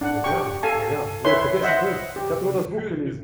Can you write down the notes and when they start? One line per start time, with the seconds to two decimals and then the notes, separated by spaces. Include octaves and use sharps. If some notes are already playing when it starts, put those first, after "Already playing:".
0.01 D4 F#5
0.24 G4 G5 C#6
0.63 A4 F5 G#5 A5
1.25 E4 B4 C#5 E5 C6
1.61 C5 D#5 E5 F#5
2.16 G4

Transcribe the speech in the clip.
Ja, ja, ja, ja. Nee, vergesse ich nicht. Ich habe nur das Buch gelesen.